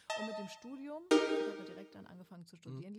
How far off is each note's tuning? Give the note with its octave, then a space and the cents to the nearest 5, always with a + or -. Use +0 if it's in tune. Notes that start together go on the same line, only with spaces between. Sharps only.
D#5 +30 A5 +15
D#4 +0 G4 +25 A#4 +0